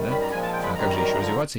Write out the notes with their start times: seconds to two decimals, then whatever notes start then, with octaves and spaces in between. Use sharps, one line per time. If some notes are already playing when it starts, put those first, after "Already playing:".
Already playing: F#2 D#3 G3
0.10 B5
0.21 A#5
0.32 A#2 F3 G#3 G#5
0.42 A5
0.53 G5
0.63 B5
0.75 F#2 D#3 G3 A#5
1.18 D3 F3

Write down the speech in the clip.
да? А как же еще развиваться,